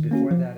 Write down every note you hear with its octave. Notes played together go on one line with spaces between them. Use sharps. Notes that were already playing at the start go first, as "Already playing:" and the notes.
Already playing: D#3
A#3 C#4 F#4
F3